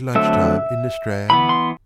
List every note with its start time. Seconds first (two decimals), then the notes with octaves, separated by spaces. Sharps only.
0.15 D3 F#3 A3 C4 E5
1.30 E3 B3 B5
1.49 C6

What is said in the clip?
lunch time in the Strand?